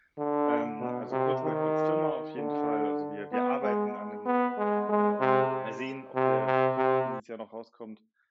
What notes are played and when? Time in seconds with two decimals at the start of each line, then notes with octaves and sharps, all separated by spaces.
0.18 D3
0.80 B2
1.11 C3
1.43 D#3
2.37 D3
3.32 B3
3.63 G#3
4.26 B3
4.57 G#3
4.89 G#3
5.20 C3
6.15 C3
6.46 C3
6.77 C3